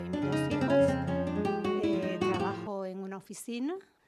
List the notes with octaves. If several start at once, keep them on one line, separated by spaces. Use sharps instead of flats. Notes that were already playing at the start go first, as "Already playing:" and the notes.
Already playing: F2
D4
C#3
D#4
C#3 D4
C4
C#4
F2
C4
F3 C#4
D4
G#3
G4
G#3 F#4
E4
F3
D#4
A2 F#4
F#4
G4
F3